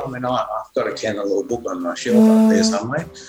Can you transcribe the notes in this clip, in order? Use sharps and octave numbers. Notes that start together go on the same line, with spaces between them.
A3